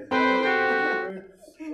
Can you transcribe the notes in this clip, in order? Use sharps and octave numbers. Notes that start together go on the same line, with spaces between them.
C4 A4 B4 C5 G5
F#4 G4